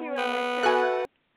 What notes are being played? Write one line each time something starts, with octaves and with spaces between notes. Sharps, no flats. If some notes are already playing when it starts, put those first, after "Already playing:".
B3
F#4 A4 B4 F#5 G#5 F#6